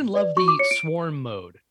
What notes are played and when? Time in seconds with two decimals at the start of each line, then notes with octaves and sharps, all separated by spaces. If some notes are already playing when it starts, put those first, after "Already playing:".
0.14 B4 D5
0.36 F#4 C#6
0.48 D6
0.59 C#5 C#7
0.71 D7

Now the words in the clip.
didn't love the swarm mode.